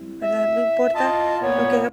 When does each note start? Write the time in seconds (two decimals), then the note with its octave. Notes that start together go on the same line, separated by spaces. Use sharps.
0.21 E5
0.95 F4 D#5 A5
1.41 A#2 B3 C#5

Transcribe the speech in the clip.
¿verdad? No importa lo que haya